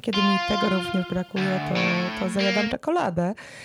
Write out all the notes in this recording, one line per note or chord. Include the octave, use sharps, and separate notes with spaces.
F4
D2
A2
A#3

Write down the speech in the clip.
kiedy mi tego również brakuje, to, to zajadam czekoladę,